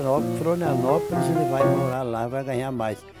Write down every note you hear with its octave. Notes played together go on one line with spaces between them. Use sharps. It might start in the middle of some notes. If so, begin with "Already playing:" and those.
Already playing: C#5
A#2 F3
C3 F3 F4
G#4
C3 F3 F4
F4
C3 F3 C#5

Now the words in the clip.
Florianópolis ele vai morar lá, vai ganhar mais.